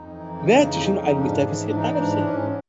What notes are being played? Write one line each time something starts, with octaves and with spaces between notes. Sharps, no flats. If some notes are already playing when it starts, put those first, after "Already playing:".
Already playing: F2 D#4
E3
C#3 D#4
F2
D#4
C#3
G#2 D4
E3
E3 D4
D#4
G#2 D4
G#2 C#4